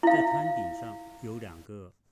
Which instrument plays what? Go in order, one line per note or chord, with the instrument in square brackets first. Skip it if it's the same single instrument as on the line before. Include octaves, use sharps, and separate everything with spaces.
[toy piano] E4 F5